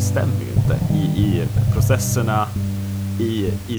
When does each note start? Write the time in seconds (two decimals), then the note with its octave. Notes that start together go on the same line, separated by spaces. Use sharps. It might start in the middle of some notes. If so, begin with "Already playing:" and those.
Already playing: G2 B2
0.56 G#2 C3
0.64 B2 D3
0.73 C3 D#3
0.81 D3 F3
0.89 D#3 G3
1.17 G#2
1.23 G2 B2
1.56 G#2 C3
1.67 G2 B2
1.78 G#2 C3
1.89 G2 B2
2.56 G2
3.47 G2